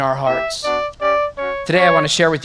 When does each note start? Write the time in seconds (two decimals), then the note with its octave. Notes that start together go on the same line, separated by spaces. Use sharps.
0.26 A#3 E4 G4 E5
0.64 B3 D4 F#4 D5
1.01 C#4 G4 D5
1.38 C#4 F#4 C#5
1.75 C#4 F#4 C#5